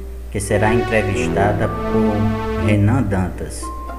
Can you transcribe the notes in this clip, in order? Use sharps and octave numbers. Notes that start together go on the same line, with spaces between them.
F#4
E2
A3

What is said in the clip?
que será entrevistada por Renan Dantas,